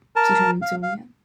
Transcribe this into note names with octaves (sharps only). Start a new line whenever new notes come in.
A#4 A5
F5
F5